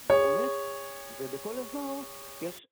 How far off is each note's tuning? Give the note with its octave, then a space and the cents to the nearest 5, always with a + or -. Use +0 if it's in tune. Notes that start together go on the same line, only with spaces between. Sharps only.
G#4 -40 C#5 +0